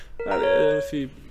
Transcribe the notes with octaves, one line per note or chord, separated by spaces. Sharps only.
A#4
A#5
C#5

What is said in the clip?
Ar, ar fi,